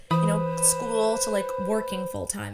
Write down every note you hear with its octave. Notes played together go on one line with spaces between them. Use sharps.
E3 B4 C5 B5 D#6